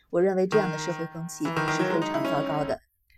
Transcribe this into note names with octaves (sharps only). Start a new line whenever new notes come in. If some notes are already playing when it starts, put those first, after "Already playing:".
D#3
E3
D#3
D#3
F#3
G#3
D#4
E4
C#4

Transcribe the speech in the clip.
我认为这样的社会风气是非常糟糕的。